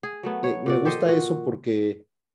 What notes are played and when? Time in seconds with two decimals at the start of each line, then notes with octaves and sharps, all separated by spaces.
0.03 G#4
0.23 F#3 A3 B3
0.44 C#5
0.66 A#2 F#4 D5
0.85 G4 A4 C5 D#5
1.06 A#2 F#4